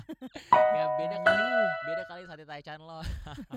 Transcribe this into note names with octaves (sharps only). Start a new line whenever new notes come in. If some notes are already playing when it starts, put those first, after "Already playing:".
D#5 F#5 B5
E5 F#6